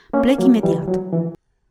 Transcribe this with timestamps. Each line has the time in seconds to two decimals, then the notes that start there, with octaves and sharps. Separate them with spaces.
0.13 A#3 C#4
0.38 F#3 A#3
0.63 E3 G3
0.88 F#3
1.12 E3